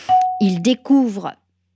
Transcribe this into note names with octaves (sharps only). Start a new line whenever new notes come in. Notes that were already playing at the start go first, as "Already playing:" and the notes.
F#5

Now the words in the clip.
il découvre,